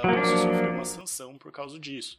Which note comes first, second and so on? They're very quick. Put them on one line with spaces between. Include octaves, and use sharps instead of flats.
F#3 A#3 F3 D4